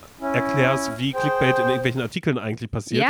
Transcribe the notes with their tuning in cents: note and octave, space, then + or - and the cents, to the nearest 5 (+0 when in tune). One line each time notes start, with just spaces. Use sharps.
C#4 +0 E4 +0
G#4 +0 C5 +0 G5 -10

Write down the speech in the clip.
erklärst, wie Clickbait in irgendwelchen Artikeln eigentlich passiert, Ja.